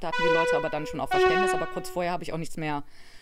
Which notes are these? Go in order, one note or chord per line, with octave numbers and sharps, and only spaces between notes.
B4
F#4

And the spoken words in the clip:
Da hatten die Leute aber dann schon auch Verständnis. Aber kurz vorher habe ich auch nichts mehr